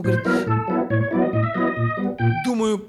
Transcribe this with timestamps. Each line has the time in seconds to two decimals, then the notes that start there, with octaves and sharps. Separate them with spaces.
0.04 A2 C5
0.25 F#3 B3 E4 A#4
0.46 A2 A4
0.68 F#3 B3 E4
0.90 A2 C#5
1.01 C#5
1.11 F#3 B3 E4 D5
1.22 D#5
1.33 A2 D#5
1.43 E5
1.54 F#3 B3 E4 D#5
1.77 A#2
1.97 G3 B3
2.18 A#2 G5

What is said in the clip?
говорит, думаю,